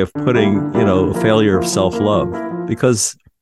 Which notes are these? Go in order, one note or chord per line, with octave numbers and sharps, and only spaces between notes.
D3
G3 A#3 E4
D3
G3 A#3 E4
D3
F3 A#3 E4 A#4
D3
F3 A#3 E4 A#4
F3
A#3 E4 A#4
F3
A#3 E4 A#4
F3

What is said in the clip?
of putting, you know, a failure of self love because,